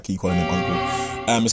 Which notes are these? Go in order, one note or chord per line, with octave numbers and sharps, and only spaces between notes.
F2 B2 C#4 G4 F5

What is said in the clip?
keep calling him Uncle. Um, it's